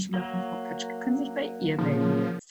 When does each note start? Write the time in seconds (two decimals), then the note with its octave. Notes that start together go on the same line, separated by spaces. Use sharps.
0.14 F#3 A#3
1.79 A#2 C#3 F3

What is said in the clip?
Schüler von Frau Pötschke können sich bei ihr melden. Ist